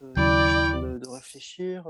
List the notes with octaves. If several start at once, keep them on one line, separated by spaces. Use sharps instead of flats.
D#2 C#3 F#3 E4 D5 G5 B5